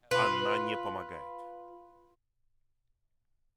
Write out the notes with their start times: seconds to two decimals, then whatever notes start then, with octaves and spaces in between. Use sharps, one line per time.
0.11 F4 B4